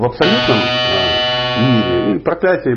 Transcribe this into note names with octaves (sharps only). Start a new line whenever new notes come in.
B4 D#5